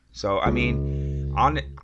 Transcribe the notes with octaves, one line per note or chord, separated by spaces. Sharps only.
C#2